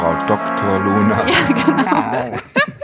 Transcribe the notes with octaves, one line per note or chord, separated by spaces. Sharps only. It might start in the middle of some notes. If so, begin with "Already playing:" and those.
Already playing: F3 G#3 C#4
F3 A#3 C#4 E5
C#5
E3 G3 A#3 C#4